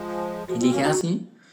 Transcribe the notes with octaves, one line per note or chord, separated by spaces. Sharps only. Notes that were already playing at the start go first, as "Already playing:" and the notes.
Already playing: F3 G#3
F3 G#3 F#4
G#3 C4 F4
A#3 C#4 F#4
C4 D#4 F#4